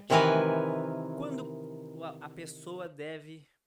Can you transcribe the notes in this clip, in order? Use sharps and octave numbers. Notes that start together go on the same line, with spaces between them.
C3 D#3 E3 A#4 B4 G#5